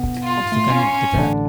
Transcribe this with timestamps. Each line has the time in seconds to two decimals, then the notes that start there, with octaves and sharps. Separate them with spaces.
0.23 F4
0.70 C#4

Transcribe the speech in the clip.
Itu kan kita